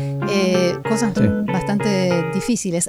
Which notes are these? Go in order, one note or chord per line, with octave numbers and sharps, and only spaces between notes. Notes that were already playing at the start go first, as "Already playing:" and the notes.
Already playing: C#3
G#3 F4 G4
C#3 G4 A4
C#3 G#4 A#4
G#3 A4 B4
C#3 A4 B4
C#3 G#4 A#4
C#3 G#4 A#4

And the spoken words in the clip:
eh, cosas bastante difíciles.